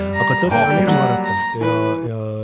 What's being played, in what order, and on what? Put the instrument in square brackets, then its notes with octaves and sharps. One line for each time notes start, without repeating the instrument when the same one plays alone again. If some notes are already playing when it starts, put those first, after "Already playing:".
Already playing: [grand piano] G3
[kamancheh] A#5
[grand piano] A#3 [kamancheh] G5
[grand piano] G3
[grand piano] F#3 [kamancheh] F#5
[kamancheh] A#5
[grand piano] E3 [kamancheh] B4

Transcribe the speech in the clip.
aga tõde haakub. on hirmuäratav ja, ja